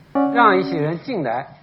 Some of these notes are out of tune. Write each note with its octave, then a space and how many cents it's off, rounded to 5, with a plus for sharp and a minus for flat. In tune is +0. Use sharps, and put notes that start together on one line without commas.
C#4 +0 D5 +0 F#5 +0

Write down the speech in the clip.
让一些人进来，